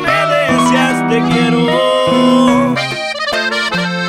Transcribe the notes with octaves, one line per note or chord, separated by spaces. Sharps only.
E5
E3 B3
C#6
B5
A#5
G#5
F#5
D#5
E3 B3
C#5